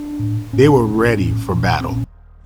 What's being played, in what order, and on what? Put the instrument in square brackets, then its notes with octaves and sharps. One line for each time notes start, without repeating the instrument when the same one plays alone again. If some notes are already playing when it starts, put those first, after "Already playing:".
Already playing: [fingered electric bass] D4
A2
A2 C#4
A2 D4
C#4
C#4
A2
A#2
C4
A#2 C#4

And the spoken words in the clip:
They were ready for battle